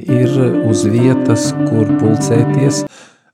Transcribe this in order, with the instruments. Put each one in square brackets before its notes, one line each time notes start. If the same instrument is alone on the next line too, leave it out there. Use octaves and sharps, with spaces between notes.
[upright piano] D4
F3
F3
D4
F3
F3
C3
D4
D4
D3
D4
D4
D3
D3
G3
D3
G3
D4